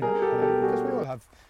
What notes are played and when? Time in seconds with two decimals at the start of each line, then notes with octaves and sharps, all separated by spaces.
0.02 G3 G#4 A#4
0.22 G4 A4
0.32 B2
0.42 G4 A4
0.62 G3 F#4 G#4